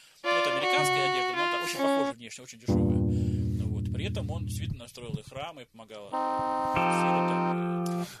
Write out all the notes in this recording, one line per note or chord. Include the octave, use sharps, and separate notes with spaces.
F4 D5
F#4
F4
C#4
E2 G2 A#2
C4 D#4
F3 G4 A4